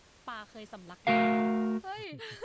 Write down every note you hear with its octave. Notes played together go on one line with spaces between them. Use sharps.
A3 F#4 A#4 F5